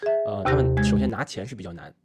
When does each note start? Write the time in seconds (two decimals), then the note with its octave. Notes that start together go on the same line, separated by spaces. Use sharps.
0.02 G#4 E5
0.45 D#2 C3 G4 A#6
0.77 G#3 G#6